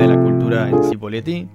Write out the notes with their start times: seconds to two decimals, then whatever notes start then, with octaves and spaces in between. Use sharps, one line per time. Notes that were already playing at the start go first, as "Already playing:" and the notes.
Already playing: C3 F3 A3
0.70 A3 D4 F4 G#4